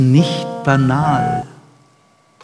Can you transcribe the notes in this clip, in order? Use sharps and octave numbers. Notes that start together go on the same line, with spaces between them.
A#3 C4 C5
E1 E6 A6
A1 F#5